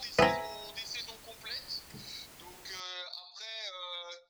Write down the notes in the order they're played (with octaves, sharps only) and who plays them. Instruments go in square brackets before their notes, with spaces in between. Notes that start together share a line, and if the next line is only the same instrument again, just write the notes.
[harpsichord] B3 C4 [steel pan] E5 G#5 A#5